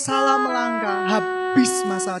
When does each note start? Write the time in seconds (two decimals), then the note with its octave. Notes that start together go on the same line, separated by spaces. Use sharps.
0.11 G#4
0.48 E4
0.86 F#4